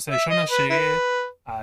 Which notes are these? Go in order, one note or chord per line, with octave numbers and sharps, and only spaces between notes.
E5
D#5
B4
E4 B4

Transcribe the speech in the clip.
sé, yo no llegué a